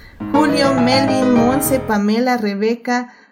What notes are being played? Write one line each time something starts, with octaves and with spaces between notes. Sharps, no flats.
G#2
G#2 A#4 C#5
E3 B4 D#5
A#1 C#5 E5
A#1 E5 G#5
G#2 E5 G#5
G#3 D#5 G5
G#2 B4 D#5
E1 D#5 G5
D#2
E1